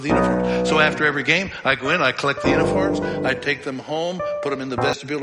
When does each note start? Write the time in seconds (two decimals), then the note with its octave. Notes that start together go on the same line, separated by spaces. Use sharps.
0.10 B1 B2 B3 D#4 D#5
0.69 F5
1.85 D#5
2.37 D5
2.44 G1 F2 D#3 C5
3.02 B4
4.20 D5
4.78 B2 C4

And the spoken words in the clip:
the uniforms. So after every game, I go in, I collect the uniforms, I take them home, put them in the vestibule